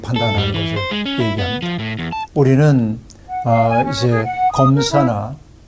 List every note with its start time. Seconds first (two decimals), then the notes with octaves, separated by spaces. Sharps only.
0.16 A4
0.38 G3
0.54 E3
0.76 C5
0.91 G#3
1.06 C#4
1.20 E4
1.38 B3
1.62 F3
1.79 A2
1.99 E2
2.12 A5
3.26 F#5
3.46 F5
3.69 G#5
3.83 C#4
4.10 G#4
4.24 F#5
4.52 D#6
4.75 A#4
4.91 E4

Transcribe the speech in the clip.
판단하는 것을 얘기합니다. 우리는 아, 이제 검사나